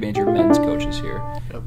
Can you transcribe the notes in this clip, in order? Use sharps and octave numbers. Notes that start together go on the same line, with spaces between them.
G4
F4
E4
D4